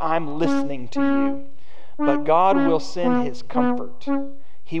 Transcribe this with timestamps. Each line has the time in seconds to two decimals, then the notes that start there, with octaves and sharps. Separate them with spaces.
0.43 C#4
0.95 C#4
1.99 D4
2.51 C#4
3.03 B3
3.54 B3
4.07 C#4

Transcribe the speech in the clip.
I'm listening to you. But God will send his comfort, He